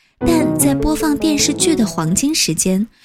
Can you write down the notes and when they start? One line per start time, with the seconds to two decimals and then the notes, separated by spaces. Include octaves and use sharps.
0.21 E2 B2 F#3 B3 B4
0.40 D#3 D#4
0.60 C#3 C#4
0.80 A3
1.00 A3
1.20 G#3
1.39 G#2 E3 A3
1.59 F#3 F#4
1.79 E3 E4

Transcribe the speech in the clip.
但在播放电视剧的黄金时间，